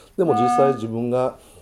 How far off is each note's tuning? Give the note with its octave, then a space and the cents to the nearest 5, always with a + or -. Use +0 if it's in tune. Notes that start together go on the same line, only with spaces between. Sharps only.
B3 -30